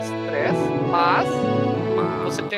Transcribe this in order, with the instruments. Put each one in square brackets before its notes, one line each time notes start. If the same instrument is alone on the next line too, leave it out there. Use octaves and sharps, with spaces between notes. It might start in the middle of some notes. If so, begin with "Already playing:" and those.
Already playing: [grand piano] A2 [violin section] A3 E4 B4
[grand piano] B2
E3
D3
C#3
[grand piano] C#3 [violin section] B3 F#4 C#5 F#5
[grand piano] D3
C#3
D3
D3
A2
C#3
D3
[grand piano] E3 [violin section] A3 E4 A4
[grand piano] F#3
E3
D3
C#3